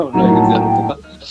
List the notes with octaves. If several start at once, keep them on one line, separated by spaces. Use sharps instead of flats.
A2 F#3 A#3 D#4 A#5
A#5
A5
G5